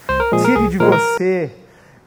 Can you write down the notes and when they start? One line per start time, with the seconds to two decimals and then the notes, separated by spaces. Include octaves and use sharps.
0.09 C2 C5
0.20 A#4
0.32 A#2 F3 G#3 G#4
0.45 A#4
0.56 C2 G#4
0.80 A#2 F3 G#3 A#4
0.92 A#4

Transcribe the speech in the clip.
Tire de você